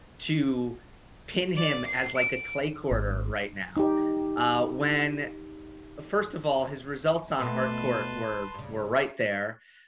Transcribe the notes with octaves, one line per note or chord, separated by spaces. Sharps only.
D5
C7
D7
G#1
D#4 G4
B2 A3 B3 B4 A5 C6
G2 C#3